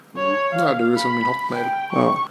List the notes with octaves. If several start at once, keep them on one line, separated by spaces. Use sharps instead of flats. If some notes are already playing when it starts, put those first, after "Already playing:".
C#5
F5
B5
G5
C#6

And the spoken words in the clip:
Ja, det är som min hotmail. Ja.